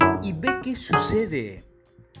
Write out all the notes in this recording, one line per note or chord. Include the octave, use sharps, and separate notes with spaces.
F#2 D3 F#3 E4
F#4
F#2 D3 F#3 G#4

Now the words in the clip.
y ve qué sucede.